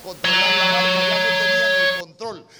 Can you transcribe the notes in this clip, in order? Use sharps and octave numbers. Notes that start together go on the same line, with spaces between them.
C#5 A#5